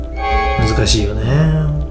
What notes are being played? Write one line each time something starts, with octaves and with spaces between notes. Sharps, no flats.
G#4 C#5 G5 C#7